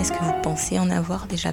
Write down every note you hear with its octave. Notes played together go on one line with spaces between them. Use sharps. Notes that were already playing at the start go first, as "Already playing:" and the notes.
Already playing: E3 G#3 C#4
F4 F5
F#4 F#5